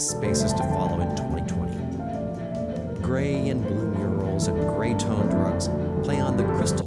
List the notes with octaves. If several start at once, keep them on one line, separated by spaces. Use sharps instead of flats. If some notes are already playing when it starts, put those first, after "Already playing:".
Already playing: D3
E1 A4
D2 C5
G1 E5
F2 A5
G5
G1 A5
G2 G5
D2 G5
C3
F1
F2
D2
C3
A1
F5
E5
A2 D5
A#1
D5
A#2 E5
E5
F1 D5
E2 C5
F1 A#4
F2 C5
A#1 D5
A2 D5
A1
A2 C5
A#1 A#4
A2
E2
E3
G1 A4
G2 D4
A1 D4
G2 A#3
F1 A#3
D4
F2 C4
E4
G1 D4
F2
D2
D3
G1
G2
G1 F4
G4
F2
A4
C5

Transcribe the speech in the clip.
spaces to follow in 2020. Gray and blue murals and gray toned rugs play on the crystal